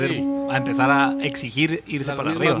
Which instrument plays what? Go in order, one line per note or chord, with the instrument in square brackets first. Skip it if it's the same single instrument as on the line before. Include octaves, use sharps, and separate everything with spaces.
[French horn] C#4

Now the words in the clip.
ser a empezar a exigir irse Las para mismas arriba.